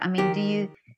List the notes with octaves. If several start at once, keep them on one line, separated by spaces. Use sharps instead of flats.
D#3 G4